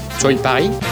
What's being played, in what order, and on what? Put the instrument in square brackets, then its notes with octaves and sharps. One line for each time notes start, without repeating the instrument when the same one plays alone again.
[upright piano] A#2 [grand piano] G4
[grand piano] G#4
G4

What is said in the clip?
Soit il parie,